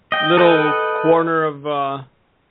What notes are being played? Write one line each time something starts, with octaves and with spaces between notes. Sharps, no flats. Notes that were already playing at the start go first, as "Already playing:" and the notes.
D#5 G5
A4 B4 D#5 G5